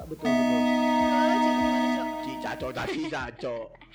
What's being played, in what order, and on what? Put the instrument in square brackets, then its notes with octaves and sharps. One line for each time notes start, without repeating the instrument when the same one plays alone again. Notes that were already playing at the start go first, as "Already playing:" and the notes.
[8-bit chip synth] B3 E5 [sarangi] D#4